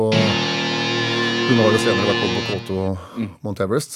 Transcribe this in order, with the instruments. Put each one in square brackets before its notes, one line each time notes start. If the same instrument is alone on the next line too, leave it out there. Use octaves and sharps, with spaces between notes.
[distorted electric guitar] A#2 [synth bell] D#3 G3 [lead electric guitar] A#3 C#4 [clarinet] F4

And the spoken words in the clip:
og hun har jo senere vært både på K2 og Mount Everest.